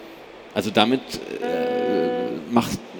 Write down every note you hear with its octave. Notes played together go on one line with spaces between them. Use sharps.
B3